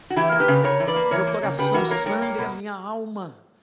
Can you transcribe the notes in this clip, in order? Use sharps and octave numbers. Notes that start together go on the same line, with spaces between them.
F#4
E3 E4 G4
A#3
G4 B4
C#3
C#3 A#4 C#5
E3
B4 D5
A#3
E3 A#4 C#5
A#3
C#3
C#3 G4 B4
E3 F#4 A#4
A#3 A#4 C#5
G3 A#4 C#5
A#3
B2